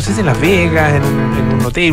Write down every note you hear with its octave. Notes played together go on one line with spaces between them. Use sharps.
A2
E3 A3
A2
E3 A3
A2
E3 A3
A2
E3 A3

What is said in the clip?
sé si en Las Vegas, en un, en un hotel,